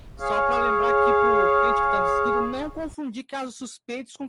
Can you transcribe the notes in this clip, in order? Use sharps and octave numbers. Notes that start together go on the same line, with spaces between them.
G#4 C#5 F5